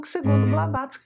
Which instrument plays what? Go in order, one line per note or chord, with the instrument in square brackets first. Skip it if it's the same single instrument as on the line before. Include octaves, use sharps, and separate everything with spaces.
[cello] G#2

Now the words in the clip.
que, segundo Blavatsky,